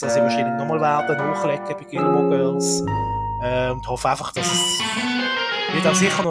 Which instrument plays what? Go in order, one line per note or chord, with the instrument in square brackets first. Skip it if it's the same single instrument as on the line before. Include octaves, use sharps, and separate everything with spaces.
[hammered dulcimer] A#2
F#5
G3
[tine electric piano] F3 C#4 G#4 E6
G#1 A#5
[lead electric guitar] F3
B5
A3
B3
C5
A#4
G#4
F#3
F#3
D#3